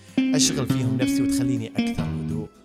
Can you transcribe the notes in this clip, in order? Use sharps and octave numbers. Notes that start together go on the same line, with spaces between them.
C4
D2
C3
C#4
A#3
D#2